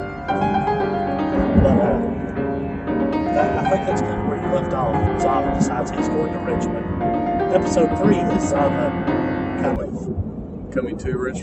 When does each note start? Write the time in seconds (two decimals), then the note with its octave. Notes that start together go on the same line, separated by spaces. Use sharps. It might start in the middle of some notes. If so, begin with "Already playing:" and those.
Already playing: G1 G2 G3 F5
0.28 G1 G2 G3 G5
0.41 G#5
0.54 G5
0.67 G#4
0.80 G1 G2 G3 G4
0.93 F4
1.06 C#4
1.19 D#4
1.32 G1 G2 G3 C#4
1.84 D#2 C#3 G3 A#3
2.35 D#2 C#3 G3 A#3
2.87 D#2 C#3 G3 A#3 D#4
3.00 C#4
3.13 D#4
3.26 F4
3.38 D#2 C#3 G3 A#3 D#5
3.65 G5
3.90 G#1 G#2 F3 G#4
4.42 G#1 G#2 F3
4.93 G#1 G#2 F3 G#4
5.07 G4
5.20 F4
5.33 C#4
5.45 G#1 G#2 F3
5.97 G2 F3 A#3 D#4
6.49 G2 F3 A#3
7.00 G2 F3 A#3 F4
7.14 D#4
7.26 F4
7.39 G4
7.52 G2 F3 A#3 F4
7.65 D#4
7.78 F4
7.91 D#4
8.04 G1 F2 C3 F3 D#4
8.17 F4
8.30 D#4
8.43 D#4
8.56 G1 F2 C3 F3 C#4
9.07 G1 F2 C3 F3 D#4
9.59 C3 F3